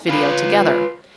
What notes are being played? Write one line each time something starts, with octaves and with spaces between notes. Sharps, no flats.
F4 B4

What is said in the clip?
video together.